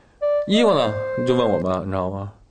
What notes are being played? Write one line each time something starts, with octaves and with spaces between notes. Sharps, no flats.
D5
D#5
D5
C5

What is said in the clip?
衣服呢，就问我们，你知道吗？